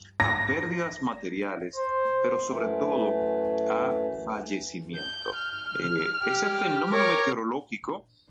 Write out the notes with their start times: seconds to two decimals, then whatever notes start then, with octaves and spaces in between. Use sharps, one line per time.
0.20 A#6
1.76 C5
2.45 F#2 E3 A3
4.95 G6
5.35 F6
6.22 G4
6.90 A#4 C#5 D6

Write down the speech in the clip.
a pérdidas materiales, pero sobre todo a fallecimiento. Eh, ese fenómeno meteorológico